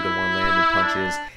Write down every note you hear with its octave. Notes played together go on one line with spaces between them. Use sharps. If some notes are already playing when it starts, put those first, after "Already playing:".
Already playing: E4
D4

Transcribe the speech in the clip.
the one landing punches